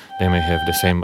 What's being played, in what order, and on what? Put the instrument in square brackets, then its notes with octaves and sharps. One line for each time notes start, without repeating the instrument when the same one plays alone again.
[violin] G5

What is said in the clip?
they may have the same